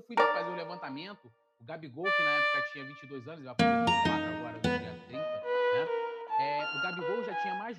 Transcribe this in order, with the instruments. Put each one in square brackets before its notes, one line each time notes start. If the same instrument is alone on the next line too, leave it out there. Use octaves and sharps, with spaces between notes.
[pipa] A#4 D5
[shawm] D5
[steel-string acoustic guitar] A#3
A#5
D#4
B3
[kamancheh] D#5
B4
A#4
A5
F6
B4
G#5